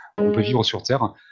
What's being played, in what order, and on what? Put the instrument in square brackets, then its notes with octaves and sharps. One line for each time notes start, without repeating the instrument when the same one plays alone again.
[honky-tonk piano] G#3